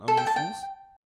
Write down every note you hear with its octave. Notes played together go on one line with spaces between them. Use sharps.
A4
G5
A5
G5